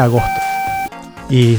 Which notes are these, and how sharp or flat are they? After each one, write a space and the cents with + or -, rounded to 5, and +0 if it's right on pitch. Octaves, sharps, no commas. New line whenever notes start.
G5 -15